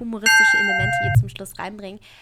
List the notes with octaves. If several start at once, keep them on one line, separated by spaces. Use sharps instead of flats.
A5 G6 C7 F7
G5
F5
F5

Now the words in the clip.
humoristische Elemente hier zum Schluss reinbringen.